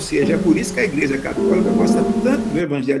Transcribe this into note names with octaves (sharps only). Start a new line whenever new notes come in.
F#3 G#3
G3 A3
F#3 G#3
G#3 A#3
G#3 A#3
A#3
G3 A3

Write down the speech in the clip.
seja, é por isso que a Igreja Católica gosta tanto do Evangelho